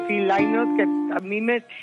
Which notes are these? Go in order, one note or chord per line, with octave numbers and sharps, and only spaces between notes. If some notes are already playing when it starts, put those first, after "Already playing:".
Already playing: F4
D4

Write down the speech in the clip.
Phil Lynott, que a mí me